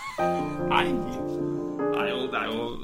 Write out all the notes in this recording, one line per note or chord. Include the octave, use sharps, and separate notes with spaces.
F2 D#5 G5
D3
F2
F2
G3
D3
D3
D3
D4 G#4
G3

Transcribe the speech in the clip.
Nei! Det er jo, det er jo